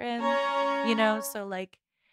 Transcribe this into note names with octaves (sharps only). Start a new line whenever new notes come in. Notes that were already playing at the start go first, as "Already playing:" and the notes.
C#4 C#5 A#5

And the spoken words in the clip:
in you know so like